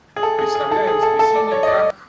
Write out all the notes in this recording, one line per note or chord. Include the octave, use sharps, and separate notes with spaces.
G#4
A4
G#4
G#4
A4
G#4
A4
A4
D5
C#5
D#5
D5